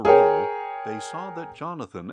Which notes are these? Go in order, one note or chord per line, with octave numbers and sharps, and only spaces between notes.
G#4 A#4 C#5 G5